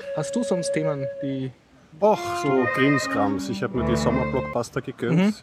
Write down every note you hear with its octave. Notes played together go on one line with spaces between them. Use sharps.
C#5
F4
C5 D#5
C#4
G3
D2 E3
C5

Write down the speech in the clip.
Hast du sonst Themen, die Ach, so Grimmskrams. Ich habe mir die Sommerblockbuster gegönnt.